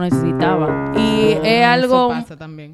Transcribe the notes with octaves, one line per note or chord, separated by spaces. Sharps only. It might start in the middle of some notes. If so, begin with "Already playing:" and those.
C3
D#3
C#2
C#2
D#3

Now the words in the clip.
necesitaba. Y Ah, es algo, pasa también.